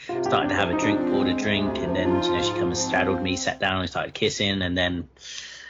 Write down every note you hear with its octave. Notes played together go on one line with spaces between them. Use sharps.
C3 F4
G4
C3
D4
F3 C4
D#4
C4 D4
G#3
D2
C3
F3
C4
D4
D#4 F4
G#2
F3
C4
F4